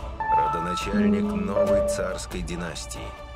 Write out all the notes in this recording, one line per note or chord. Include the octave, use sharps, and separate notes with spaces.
A5
E6
G#3
D5